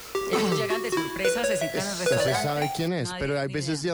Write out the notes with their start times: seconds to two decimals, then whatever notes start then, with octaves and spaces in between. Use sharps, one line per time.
0.15 G4
0.33 A4
0.52 G4
0.70 F#4
0.92 F#4
0.97 E4
1.25 B4
1.44 C#5
1.61 E5
2.06 B4
2.12 C#5
2.20 D5
2.27 E5
2.35 F#5
2.62 G5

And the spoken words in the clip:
Ellos llegan de sorpresa, se citan No restaurante. se sabe quién es, nadie pero hay veces, idea.